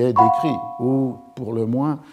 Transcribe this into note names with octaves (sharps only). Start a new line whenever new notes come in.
F5 F#5 B5 C#6